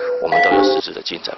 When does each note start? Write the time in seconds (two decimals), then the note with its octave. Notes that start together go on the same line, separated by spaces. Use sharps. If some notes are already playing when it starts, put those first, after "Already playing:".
Already playing: B4
0.32 F5
0.51 D4 G4 C5